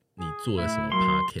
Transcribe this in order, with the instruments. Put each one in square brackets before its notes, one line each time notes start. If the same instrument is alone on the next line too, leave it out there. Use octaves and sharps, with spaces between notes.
[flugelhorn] G#4
[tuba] A2 [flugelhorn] E4
[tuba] F#3 [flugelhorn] A#3 [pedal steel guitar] C6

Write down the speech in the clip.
你做了什么 podcast。